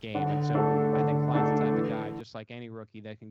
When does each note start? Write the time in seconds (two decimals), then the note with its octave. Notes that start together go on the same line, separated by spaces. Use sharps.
0.15 D3
0.54 A3 D4 A4
0.93 D3
1.33 A3 D4 A4
1.72 E3